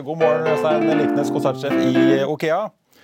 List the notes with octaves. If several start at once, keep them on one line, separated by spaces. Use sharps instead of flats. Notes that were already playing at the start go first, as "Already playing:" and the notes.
B2 B4 D5
B2 A4 C5
A3 F4
E4
A3 D4 F4
C3
C3
G3 C4 E4
G3 C4 E4